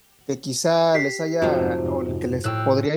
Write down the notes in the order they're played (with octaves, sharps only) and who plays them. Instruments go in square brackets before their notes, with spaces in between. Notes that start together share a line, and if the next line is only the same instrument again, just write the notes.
[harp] G4 B6 C7
[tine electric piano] F2 G#2 C3 [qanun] F3 F#3 A3
[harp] A2 [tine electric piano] G5 E6 F#6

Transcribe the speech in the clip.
que quizá les haya o que les podría